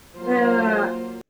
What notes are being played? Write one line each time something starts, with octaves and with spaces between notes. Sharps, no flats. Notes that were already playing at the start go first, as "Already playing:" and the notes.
F#3 A#3 F4 C5